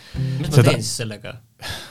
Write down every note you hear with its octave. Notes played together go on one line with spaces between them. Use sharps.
C3 E3
D3 F#3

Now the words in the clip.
mis ma seda, teen siis sellega?